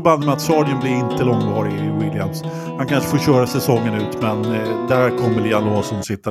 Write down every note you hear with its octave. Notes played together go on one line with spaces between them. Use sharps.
D#3 D4
B3
C#4
F#3
C#4
B3
D#3 C4
B3
C#4
D#3
C#4
D#3
E3
E3
E3
B3
E3 D4
B3
D4
B3
C#4
E3
B2 C#4
F#3 D4
B2 E4
B2 E4
B2 F4
B2
F#4
F#3
F#4
F4
B2
C#3 E4
C#3
D#4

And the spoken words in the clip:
banne med att Sargent blir inte långvarig i Williams. Han kanske får köra säsongen ut, men eh, där kommer Liam Lawson sitta